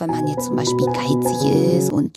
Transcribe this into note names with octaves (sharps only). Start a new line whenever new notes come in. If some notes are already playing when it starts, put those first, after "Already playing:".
B2 G#5
B3
B3 B5
B2
B2 B5
B3
G#5
B3 B5
B2
B3 G#5
C#3
F#3
C#3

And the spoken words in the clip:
wenn man jetzt zum Beispiel geizig ist und